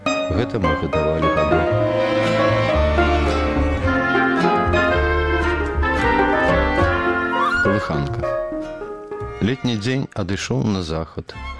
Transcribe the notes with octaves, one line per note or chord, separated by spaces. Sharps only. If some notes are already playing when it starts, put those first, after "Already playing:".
C#4 D#5 D#6
C#4
C#4 C5 C6
A#4 D#5 D#6
D#4 C#5 C#6
D#5 D#6
D#4 F4 F5
D#5
D#4
D#4
D#4 C#5
D#4 D#5
D#4 F4 F5
G#4
C#4
C#4
F4 G4 G5
F4 G#4 G#5
F4 D#5 D#6
F4
F4
G#4
C5
A#4 A#5
G4 C5 G5
D#5
C5 C#5
F4 C#5
F4
C5
C5 C#5
F4
C#5 D#5
D#4
G#4
G#4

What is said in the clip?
Гэта мы гадавалі гаду. Калыханка. Летні дзень адышоў на захад.